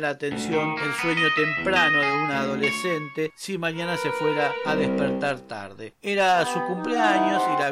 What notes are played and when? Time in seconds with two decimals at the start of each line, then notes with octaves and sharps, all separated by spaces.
0.32 D2
0.53 D#3
0.77 A#3
0.99 B3
1.17 D#5
1.37 E5
1.57 E2
1.76 D#5
2.03 G#4
2.33 D2
2.64 C#5
3.78 A#4 B4
4.66 C2
6.33 B3 G4
6.75 D#4
6.94 E3 D#4 F#5
7.33 G4 C5 F#5